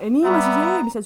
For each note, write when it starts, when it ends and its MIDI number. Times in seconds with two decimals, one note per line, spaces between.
0.24 0.73 55
0.24 0.81 59
0.24 0.80 76
0.24 0.90 82